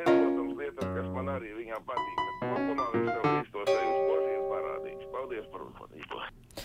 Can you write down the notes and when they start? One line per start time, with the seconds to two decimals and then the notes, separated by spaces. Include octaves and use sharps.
0.06 C#4 F4 A#4 D#5 F5
0.81 F#2
1.97 B5
2.18 B5
2.42 B2
2.56 C#4
2.78 D6
2.94 A#2
3.07 F5
3.24 D3
3.67 G4 C#5 D#5